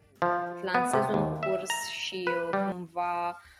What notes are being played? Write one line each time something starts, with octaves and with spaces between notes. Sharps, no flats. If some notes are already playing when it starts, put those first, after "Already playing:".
F3
B3
C3
D#2
E5
A#5
B4
G3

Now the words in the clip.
lansez un curs și uh, cumva